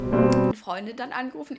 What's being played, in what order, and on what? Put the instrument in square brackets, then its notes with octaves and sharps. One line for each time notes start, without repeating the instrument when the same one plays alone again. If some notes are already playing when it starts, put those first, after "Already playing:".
Already playing: [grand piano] B2 G3 C4
B2 G3 C4